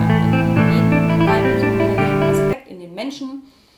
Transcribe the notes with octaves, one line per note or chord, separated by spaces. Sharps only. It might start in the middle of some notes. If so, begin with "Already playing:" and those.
Already playing: A2 E3
A3
C4
A2 E3 A3 D4
D4
E4
E4
A2 G3 G4
C4
D4
E4
D3 G3 G4
E4